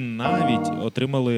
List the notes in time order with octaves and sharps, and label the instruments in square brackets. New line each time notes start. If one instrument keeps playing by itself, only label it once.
[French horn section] G2 D#3 A#3 [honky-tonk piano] F5 C#6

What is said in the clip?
навіть отримали